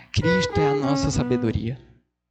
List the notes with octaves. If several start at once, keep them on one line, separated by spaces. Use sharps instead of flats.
B4
G#4
C#4
B3